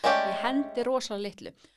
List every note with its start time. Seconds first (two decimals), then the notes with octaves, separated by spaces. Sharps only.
0.04 G#3 A3 C#4 G4 D5